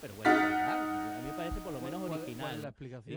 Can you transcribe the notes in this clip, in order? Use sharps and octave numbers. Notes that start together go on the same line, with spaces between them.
D#4 F#5 F6 A6 B6